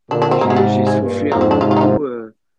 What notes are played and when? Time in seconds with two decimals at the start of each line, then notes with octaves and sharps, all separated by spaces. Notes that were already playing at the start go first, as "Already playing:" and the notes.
0.11 A#2 D3 D4
0.22 D4
0.31 C4
0.41 G#2 C3 A#3
0.50 G#3
0.56 G3
0.87 G#3
1.01 G2 A#2
1.31 F2 G#2 A#3
1.41 C4
1.51 D4
1.61 G#2 C3 F4
1.71 F4
1.76 D#4
1.81 F4